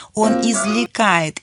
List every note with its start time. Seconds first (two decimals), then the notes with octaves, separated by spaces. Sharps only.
0.22 F3 A#3 C4
0.53 C#5 E5 D6 F6
0.65 F4 D#6 D#7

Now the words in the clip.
Он извлекает